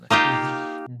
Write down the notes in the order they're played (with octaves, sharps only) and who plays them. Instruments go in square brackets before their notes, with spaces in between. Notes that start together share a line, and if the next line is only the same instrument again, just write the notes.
[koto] A#3 D#4 F4 G4